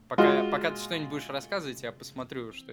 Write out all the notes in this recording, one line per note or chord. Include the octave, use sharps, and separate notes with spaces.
G#3 F4 F#4 D#5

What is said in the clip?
Пока, пока ты что-нибудь будешь рассказывать, я посмотрю, что